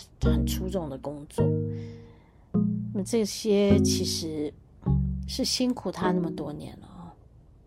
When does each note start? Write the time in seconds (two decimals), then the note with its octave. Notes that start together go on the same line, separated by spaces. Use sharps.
0.23 C2 C3 F#3 A#3 D#4
1.38 G#2 D#3 A#3 D#4 A#4
2.54 A#2 F3 G#3
3.70 F#2 D#3 G#3 C4 F#4
4.86 C#2 C#3 F#3
6.02 F3 G#3 D#4 F#4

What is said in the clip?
很出重的工作。那这些其实是辛苦他那么多年了啊。